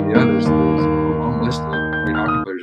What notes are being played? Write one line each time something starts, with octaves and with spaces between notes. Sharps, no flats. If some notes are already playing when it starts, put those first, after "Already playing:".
Already playing: G2 D#3
A#3
D#2
D#2
D#3
A#3
D#2 G6
G6
D#2
F6
D#6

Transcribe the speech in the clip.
Yeah, there's there's a long list of great hockey players.